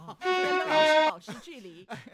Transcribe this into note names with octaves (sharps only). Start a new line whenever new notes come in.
F#4
D#4